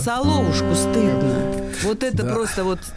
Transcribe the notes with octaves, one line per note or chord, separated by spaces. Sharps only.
F#2 G3 C4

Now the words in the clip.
Соловушку стыдно. Вот это просто вот